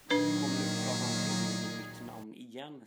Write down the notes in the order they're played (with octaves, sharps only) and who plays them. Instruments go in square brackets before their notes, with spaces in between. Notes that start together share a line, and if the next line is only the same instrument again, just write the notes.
[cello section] A#2 D#3 F#3 [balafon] D4 B4 [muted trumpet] G#4